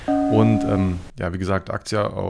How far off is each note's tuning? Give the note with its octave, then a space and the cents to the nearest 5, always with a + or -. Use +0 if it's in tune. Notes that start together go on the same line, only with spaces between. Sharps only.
C#4 +30 D#5 +0 F#5 +0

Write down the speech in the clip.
Und ähm, ja, wie gesagt, Aktie,